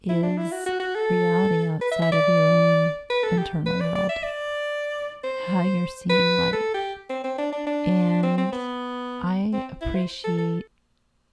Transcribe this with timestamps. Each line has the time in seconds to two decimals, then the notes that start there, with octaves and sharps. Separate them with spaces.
0.09 E4
0.23 D4
0.38 E4
0.52 F#4
0.66 F#4
0.80 F#4
0.95 A4
1.81 B4
1.92 E5
2.02 E5
2.12 D5
3.10 B4
3.24 A4
3.38 G4
3.66 B4
3.81 D5
3.95 D5
4.09 E5
4.23 D5
5.24 C5
6.10 B4
6.53 A4
6.74 G4
7.10 C4
7.24 C4
7.38 D4
7.52 D4
7.67 D4
8.23 C4
8.38 C4
8.52 B3
9.53 C4
9.81 E4
9.95 C5
10.24 A4
10.38 A4